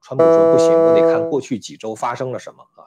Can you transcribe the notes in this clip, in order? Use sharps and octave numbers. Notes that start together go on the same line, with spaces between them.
E3